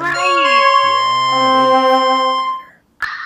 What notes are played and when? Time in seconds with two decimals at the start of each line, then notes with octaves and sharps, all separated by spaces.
0.14 C#5 F6
0.44 C6
1.32 C4